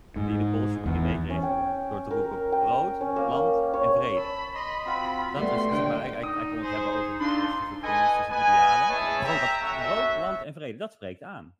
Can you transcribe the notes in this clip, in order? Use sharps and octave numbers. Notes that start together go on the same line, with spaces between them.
G#2
E2
C#4
G5
A#4
G5
C#4
A#3
C#5
A5 B5 E6
D#5 B5 C6
C4 F4 F#4 B5
G3 A3 B3 F#4 C6
D#2 D3 G5
D#4 D#6
G#4 C5
D4 D#4 F4 A4 C6
A4 B4 D#5 G#5
B3 B4 D#5 G#5
C#4 E4 G#4 C#5 E5 A5
E5 G5 A#5
A3 C#4 F#4 E5